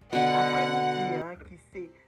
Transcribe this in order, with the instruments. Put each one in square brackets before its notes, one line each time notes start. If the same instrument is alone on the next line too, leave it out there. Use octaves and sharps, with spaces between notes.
[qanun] B2 D3 [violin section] F#5